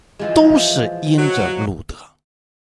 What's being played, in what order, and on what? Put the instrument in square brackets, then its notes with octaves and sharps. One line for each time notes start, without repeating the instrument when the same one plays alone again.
[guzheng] E3 F3 G#3
[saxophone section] F#3 F#4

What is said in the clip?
都是因着路德。